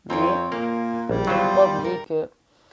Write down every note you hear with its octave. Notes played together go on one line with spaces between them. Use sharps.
F2 C4 C#5
A#2 A#3 A#4
A#1 G3
E2 F#3 F4 F#4 C5
A#4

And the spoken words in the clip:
Mais il ne faut pas oublier que